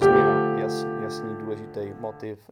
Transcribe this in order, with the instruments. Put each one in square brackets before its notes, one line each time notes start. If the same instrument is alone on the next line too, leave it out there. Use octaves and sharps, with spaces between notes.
[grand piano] D3 F3 A3 D4 A4 [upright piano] G4